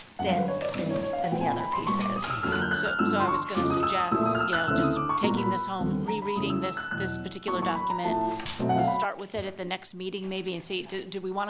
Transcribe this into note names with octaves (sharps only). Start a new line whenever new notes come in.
F#2 D3 G3 F#5
F5
B4
C#5
D5
G2 E3 G#3 C4
C#5
C#5
F5
F#5
A#2 F3 G#3 C4 G5
G#5
B5
B5
C6
A#2 G3 B3 C#6
D6
D#6
F6
E6
F2 D3 F#3 A#3 F6
F#6
G6
F#6
F6
G2 D3 F3 E6
C6
C#6
F2 C#3 F3 G#3 D6
D#6
E6
D#6
A#2 F3 A3 E6
D#6
F6
E6
F#6
D2 C#3 E3 A3 C4 E6
D#6
D6
C#6
A#2 G3 B3 A#5
B5
D#2 D3 G3 C4
A#5
B5
F2 C#3 E3 G3 D#6
E6
E6
F#6
E2 B2 F#3 F#6
A2 F#3 A#3 C#6
C#6
B5
A#5
A2 F3 A3 A5
B2 F#3 A3 C4
F#5
F5
B5